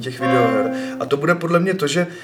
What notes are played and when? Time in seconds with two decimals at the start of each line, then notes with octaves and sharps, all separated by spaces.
0.21 C4 C#5 F5